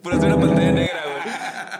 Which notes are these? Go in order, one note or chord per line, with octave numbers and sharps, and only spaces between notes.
E2 C3 D#3 G3
E2 C3 D#3 G3
C3